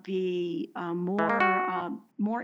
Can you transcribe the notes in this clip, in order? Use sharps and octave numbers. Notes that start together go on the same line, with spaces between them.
E3
A#3
F#4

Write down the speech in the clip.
be uh, more uh, more